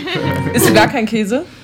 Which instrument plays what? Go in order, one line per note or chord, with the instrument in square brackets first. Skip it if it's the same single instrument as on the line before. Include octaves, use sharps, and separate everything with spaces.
[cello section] F#2 C4 A#4
[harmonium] A2 [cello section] A3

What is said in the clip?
Isst du gar keinen Käse?